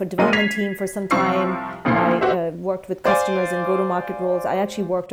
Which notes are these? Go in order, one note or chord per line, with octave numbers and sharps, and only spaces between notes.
F#1 F#3 A#3 D#7
G#6 B6 C7 F7
C2 F3 C4 C#6 E6 C7
A1 D2 A#2 F3 E4 C7
F#4 G4 C5 E5
C5 D5 F5 G#5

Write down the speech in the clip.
a development team for some time. I uh, worked with customers in go-to-market roles. I actually worked